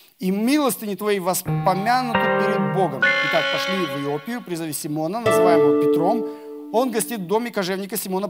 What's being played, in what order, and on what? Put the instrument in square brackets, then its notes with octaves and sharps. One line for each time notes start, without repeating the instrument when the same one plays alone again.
[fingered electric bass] D#3
[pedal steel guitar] G3 C5 A#5
[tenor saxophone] C#4 [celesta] F#6 A6 C7
[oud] D4 A4 E5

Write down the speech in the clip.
и милостыни твои воспомянуты перед Богом. Итак, пошли в Иопию, призови Симона, называемого Петром. Он гостит в доме кожевника Симона